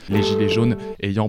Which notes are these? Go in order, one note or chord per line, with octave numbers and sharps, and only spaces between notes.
G3 A3 A4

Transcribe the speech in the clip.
les Gilets jaunes ayant